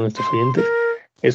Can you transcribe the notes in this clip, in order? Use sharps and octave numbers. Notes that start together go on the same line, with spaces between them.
C6
A#4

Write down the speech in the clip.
nuestros oyentes es